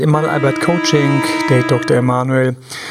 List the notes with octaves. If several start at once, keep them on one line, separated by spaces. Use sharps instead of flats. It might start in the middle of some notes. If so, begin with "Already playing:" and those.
D#4 E4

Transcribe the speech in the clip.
Emanuel Albert Coaching, Date Dr. Emanuel,